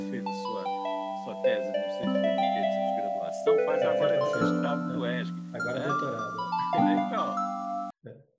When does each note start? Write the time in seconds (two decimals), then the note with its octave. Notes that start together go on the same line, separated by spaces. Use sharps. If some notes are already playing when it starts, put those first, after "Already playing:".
Already playing: G3 D4 B4
0.26 A5
0.45 B5
0.65 G5
0.85 E5
1.44 C5
1.74 D5
2.03 G3 C4 D5
2.15 D5
2.24 E5
2.38 G5
2.43 F5
2.63 E5
3.47 A4
3.58 B4
3.70 C5
3.82 D5
4.02 D5
4.21 C6
4.33 F6
4.41 F3 B3 D4 E6
5.60 F6
5.89 D6
6.19 D6
6.38 B5
6.52 A5
6.58 B5
6.73 F5
6.78 G3 B3 D4 G5
6.97 F5
7.17 D6
7.37 E6